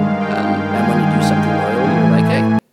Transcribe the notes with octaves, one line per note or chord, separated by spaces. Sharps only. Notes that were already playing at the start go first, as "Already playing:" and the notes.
Already playing: G2 D#3 G#3 F5
G5
G#5
G5
A2 E3 A3 G#5